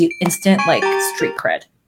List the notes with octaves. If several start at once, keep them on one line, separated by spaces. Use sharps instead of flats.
D7
G#5 C#6 D7 D#7
G4 A#5 A6
A#4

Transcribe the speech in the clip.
you instant like street cred